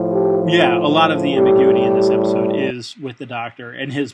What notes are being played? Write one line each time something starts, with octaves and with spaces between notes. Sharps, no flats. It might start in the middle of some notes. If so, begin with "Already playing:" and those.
Already playing: A2 F3
G4
F4
A2 G3 G4